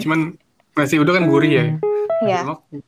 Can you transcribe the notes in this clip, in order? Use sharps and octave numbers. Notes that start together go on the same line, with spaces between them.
E4
D#3
G#4
E5